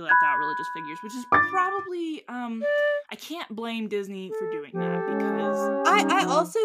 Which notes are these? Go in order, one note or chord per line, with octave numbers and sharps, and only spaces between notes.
B5 F#6 G#6
D6 A6
D5
A4
F3 G4 A4
G#3 C#4
C#5
G3 D#4
F3 F#4